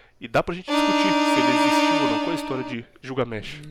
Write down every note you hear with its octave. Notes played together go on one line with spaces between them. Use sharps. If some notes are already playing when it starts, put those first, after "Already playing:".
D4 D#4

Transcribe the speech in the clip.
e dá pra gente discutir se ele existiu ou não. Qual é a história de Gilgamesh?